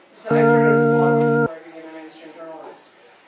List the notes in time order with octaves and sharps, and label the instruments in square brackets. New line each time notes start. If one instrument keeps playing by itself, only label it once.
[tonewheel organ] D3 A#3 A#4 F5